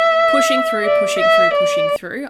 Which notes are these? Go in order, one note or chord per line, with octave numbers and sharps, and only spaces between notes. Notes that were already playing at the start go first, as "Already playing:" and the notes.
Already playing: E5
D5
E5
D5